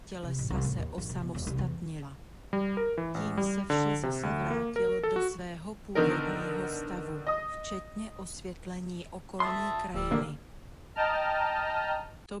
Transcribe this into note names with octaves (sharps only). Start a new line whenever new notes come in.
C3
A1
C2
A2
D#2
A#1
C3
B2
E1
C2
E2
G3
A#4
E3
A1
G3
D3
C3
D2
A#3
A#4
A4
F#4
D3 D#3 B3 D#4 A#4
D#5 D#6
E5 A5 C6 D#6
D1 G3 E6
A#2 D3 A#3
D#5 G5 A5 A#5 F6